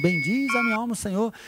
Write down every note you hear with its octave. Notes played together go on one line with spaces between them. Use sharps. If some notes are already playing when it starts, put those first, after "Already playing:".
Already playing: C#7
C#6 F6 D7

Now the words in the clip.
Bendiz a minha alma, Senhor,